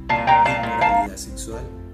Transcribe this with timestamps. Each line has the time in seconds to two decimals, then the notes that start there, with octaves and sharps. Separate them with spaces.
0.09 A#2 F5 A5
0.27 A#2 G5 A#5
0.45 A#2 F5 A5
0.63 A#2
0.81 A#3 F5 A5